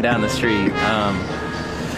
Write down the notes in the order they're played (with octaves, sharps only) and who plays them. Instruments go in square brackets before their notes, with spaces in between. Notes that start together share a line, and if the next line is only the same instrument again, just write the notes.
[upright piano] C3 [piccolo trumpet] C5
[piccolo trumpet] A#4
[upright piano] G3 C#4
[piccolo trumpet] G#4
[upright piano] C3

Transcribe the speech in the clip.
down the street. Um,